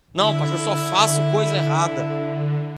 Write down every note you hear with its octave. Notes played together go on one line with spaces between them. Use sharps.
D3 E4